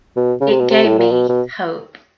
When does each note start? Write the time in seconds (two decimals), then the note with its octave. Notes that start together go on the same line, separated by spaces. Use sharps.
0.17 B2
0.41 C#3
0.50 C3
0.60 B2
0.70 C3
0.85 A2
0.98 A#2
1.11 B2
1.29 B2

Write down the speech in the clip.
it gave me hope.